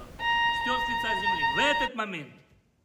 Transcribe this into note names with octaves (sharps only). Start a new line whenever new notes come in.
A#5
A#5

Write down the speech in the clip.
лица земли. В этот момент.